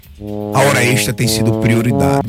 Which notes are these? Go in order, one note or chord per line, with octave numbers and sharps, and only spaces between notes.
G#2
A2
C#3